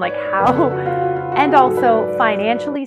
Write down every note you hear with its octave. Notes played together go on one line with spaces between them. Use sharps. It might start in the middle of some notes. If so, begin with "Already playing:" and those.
Already playing: G#2 B4 C#5
D5
D5
F2 C#3 F3 B4
A4
F#4
F4
F#4
F4
F#4
G#4
G#2 F#3 A4
B4
D5
D5
D5
D5
D5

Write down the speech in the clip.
like how, and also financially